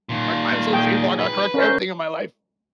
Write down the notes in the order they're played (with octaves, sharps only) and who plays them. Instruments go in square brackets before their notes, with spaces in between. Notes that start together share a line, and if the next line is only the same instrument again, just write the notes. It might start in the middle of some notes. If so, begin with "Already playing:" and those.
[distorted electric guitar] A#2 D#3
[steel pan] G#4 G5
[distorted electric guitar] B4
[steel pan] C#4 A#4 C5